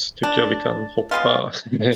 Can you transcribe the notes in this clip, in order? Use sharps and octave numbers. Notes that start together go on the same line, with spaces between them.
D4
C#3 G#3 B3 F4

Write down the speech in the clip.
tycker jag vi kan hoppa